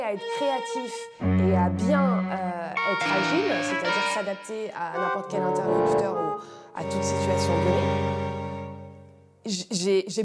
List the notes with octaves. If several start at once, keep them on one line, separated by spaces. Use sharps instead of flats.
A#4
F#2
F#3
A#4 C#6
E3 D4 F5
C#5
E4
A#4 D5 B5
G4 C5 F#5
D3 F#3
A#2 D3 F3 G3 A3
G#4
F#2 C#3 G3 A#4 C#5